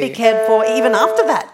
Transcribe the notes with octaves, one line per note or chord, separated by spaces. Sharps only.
A3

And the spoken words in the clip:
to be cared for even after that.